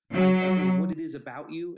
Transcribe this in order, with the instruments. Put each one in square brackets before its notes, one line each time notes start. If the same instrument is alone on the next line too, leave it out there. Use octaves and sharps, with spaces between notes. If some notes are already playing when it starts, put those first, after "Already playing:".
[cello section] F#3